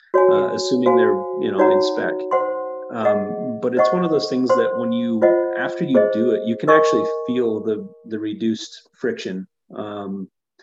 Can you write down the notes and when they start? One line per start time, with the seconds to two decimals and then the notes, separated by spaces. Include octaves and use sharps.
0.14 F#4 C#5 G#5
0.86 F#4 C5 F5 G#5
1.58 D#4 F#4 C#5 F#5 A#5
2.31 C5 F#5 C6
3.04 G#4 D#5 F#5
3.77 C5 D#5 F#5 C#6
4.49 C5 F#5 C6
5.22 F4 C5 D#5 F#5
5.95 G#4 C5 D#5
6.68 A#4 D#5 G#5 C#6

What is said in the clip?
uh, yeah. assuming they're you know in spec. Um, but it's one of those things that when you after you do it, you can actually feel the the reduced friction. Um,